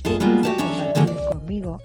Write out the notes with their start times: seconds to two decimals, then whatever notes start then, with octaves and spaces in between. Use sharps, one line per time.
0.05 F#2 F4 G#4 A4 D#5 A5
0.20 G3 G#3 A#3 B3 F4 F#4
0.43 F#4 G4 A5
0.58 F2 C#4 D4 C#5 E5 A#5
0.95 D3 F#3 G#3 A#3 C4
1.07 D5